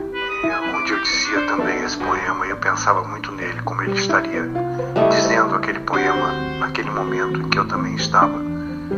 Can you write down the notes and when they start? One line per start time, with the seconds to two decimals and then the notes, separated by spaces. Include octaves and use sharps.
0.14 B4
0.29 D#6
0.49 G#5
0.61 B4
0.73 D6
0.91 G4
1.04 C#6
1.24 D4
1.36 C5
1.59 D#4 F#4 A4 D5 E5 A5
2.00 G2 F#4 G#5 B5 D#6 G6
2.26 C6
2.70 A5 E6
4.96 G3 A3 D#5 C#6
5.95 F#4 G4 C5 F#5
6.92 F#4
7.46 A2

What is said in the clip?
onde eu dizia também esse poema e eu pensava muito nele, como ele estaria dizendo aquele poema naquele momento em que eu também estava